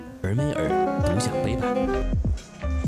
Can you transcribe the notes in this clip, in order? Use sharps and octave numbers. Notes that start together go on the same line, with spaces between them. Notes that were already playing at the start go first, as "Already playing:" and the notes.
D4
D#4
F#4
C#4
D4
B3
C4
C4
B3
C4
G4